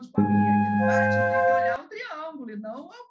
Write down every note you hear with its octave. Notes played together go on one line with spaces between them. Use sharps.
G#2 G#5
C5 F5